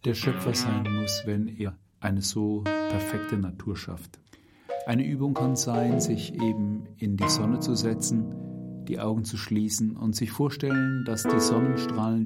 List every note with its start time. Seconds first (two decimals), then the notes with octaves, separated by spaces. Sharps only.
0.23 F#2
0.53 B2
0.86 D5
2.66 D#4
4.69 B4 C#5 F5
5.35 E4 A#4 D#5 F5 G5 C#6
5.74 G#4 A4 D5 F#5 G5
5.88 D#3 F3 A3 F4 G#4 E5
6.39 C#5 A#5
7.21 B1 D#3 C6
10.70 F6 A6
11.25 B3 E4 G#4 A4 C#6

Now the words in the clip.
der Schöpfer sein muss, wenn er eine so perfekte Natur schafft. Eine Übung kann sein, sich eben in die Sonne zu setzen, die Augen zu schließen und sich vorstellen, dass die Sonnenstrahlen,